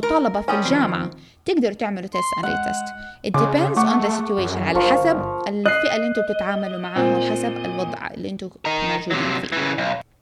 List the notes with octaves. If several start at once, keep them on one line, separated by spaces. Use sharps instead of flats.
A#4
G3 G#3 C#4
D#3 F3 C4
C6
G#3 F#5
C#3 G#3 D6
A3 F#5 C#6 D6
F#2
G1 F3 A#4 C#6
D#5 F#6 C7
A#2 C4
D#4 A#4
C3 F#3
C#3 E3
B1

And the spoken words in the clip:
طلبة في الجامعة تقدروا تعملوا test and retest it depends on the situation. على حسب الفئة اللي أنتم بتتعاملوا معاها وحسب الوضع اللي أنتم موجودين فيه.